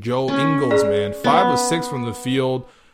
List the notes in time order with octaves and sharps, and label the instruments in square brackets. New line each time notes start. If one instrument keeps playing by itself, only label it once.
[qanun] C#4
[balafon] G#4 D5
[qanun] B3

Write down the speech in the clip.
Joe Ingles. Man, five of six from the field,